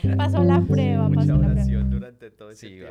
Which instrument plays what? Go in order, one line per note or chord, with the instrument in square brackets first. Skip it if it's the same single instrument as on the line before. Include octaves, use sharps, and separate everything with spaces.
[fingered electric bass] G2 G3 C4
[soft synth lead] F3
[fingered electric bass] G2 G3 C4 [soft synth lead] D3
[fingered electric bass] C2 C3 G3